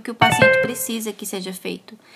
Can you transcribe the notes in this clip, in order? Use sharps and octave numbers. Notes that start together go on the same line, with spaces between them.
F#5
A5
C5